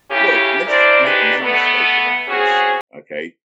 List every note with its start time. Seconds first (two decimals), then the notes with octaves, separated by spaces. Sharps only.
0.11 A2 C#3 C#4 E4 G4
0.68 D4 E4 A#4 C5 D5
1.05 D2 G#3 D4 D#4 G4 B4
1.42 A3 B3
2.28 C4 C#4 F#4 G#4